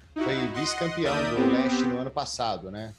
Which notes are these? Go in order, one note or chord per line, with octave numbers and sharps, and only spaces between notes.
D#4 E4 F#4
D#5 F#5 C6
D#2 A#4 D5 E5 D#6 G6
B3 C4 G4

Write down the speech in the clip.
foi vice-campeão do leste no ano passado, né?